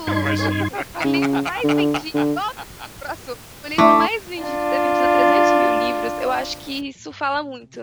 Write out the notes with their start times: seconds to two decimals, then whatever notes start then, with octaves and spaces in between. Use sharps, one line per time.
0.07 G2 D#4 C6 G#6
1.04 C#3
1.63 D3
2.14 D3
3.78 A3 D4 E4 D6
4.41 D4 F4